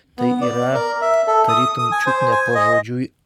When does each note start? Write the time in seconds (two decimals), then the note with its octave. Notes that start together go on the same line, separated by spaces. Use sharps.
0.18 B3
0.41 D5
0.75 A#4
1.01 E5
1.27 A4
1.48 D#6
1.79 D#6
1.92 G#5
2.06 C5
2.32 G#5
2.55 D#5